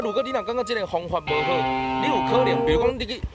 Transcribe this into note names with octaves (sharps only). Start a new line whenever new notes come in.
D#5
C3
A#3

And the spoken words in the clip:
如果你若刚刚这个方法不好，你有可能，比如讲你去